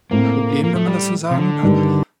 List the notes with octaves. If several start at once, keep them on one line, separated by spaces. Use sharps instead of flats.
A2 A3 A#3 C4
A#3
A3
G3
C3
D3
G2 D#3 G3